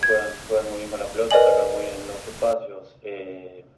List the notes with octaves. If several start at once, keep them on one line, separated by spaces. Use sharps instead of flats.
G#6
A#4 B4 D5 D#5 G#5 F#7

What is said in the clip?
Juegan, juegan muy bien con la pelota, atacan muy bien en los espacios